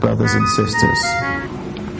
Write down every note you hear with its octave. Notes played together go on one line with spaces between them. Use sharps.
B3
D#6
A#5
F5
C#4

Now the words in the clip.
brothers and sisters.